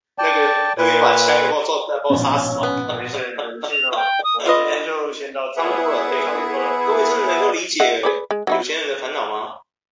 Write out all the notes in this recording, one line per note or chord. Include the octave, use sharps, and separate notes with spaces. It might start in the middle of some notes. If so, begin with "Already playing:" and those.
D5 G5 A5
A#2 B4
A#1 G#2 B2 C#4
B3
F7
G5
D#6
F4 B4 D#5
B3 E4 G#4 B4 E5 F#5
E4 D#5 F#5
G#4 B4 D5
G#3
F#3 D#4 E4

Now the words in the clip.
那个那边一把枪，你帮我撞，再把我杀死吧？没事，冷静哦。我们今天就先到，差不多了，对，差不多了。各位真的能够理解有钱人的烦恼吗？